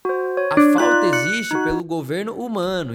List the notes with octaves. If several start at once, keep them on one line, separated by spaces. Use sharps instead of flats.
F#4 C5
C#5
D4
D#4 F4 D5 F#6
F#6 C#7
D#4 F#4